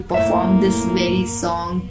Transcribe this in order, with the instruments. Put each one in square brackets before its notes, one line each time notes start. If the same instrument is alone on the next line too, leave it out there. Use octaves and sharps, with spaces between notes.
[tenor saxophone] A2 [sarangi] A#3 [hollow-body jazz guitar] E5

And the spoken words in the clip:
perform this very song